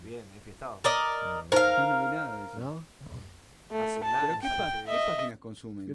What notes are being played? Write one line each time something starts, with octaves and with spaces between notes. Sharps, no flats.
A#4 D5 D#5
D#4 A#4 C5 F5
A3
A5
G5
D#5 E5